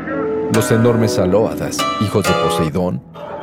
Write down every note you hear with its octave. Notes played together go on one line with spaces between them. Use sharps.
A2 C4 A4
B2 F#3 B3 D4
D5 E5
F3 F4 G#4 B4 D5